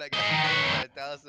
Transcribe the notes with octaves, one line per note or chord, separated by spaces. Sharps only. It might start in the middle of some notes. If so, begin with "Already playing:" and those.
D#4 G#4
D#3
B4 C#5
F#2 D#3